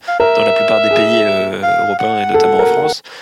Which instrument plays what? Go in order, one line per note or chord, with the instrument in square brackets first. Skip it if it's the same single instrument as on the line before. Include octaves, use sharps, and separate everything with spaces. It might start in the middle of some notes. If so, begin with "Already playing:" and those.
[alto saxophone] F5
[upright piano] A#4 [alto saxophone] E5
[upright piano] G#4
[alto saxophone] F5
F#5
[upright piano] A4
A#4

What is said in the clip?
dans la plupart des pays européens et notamment en France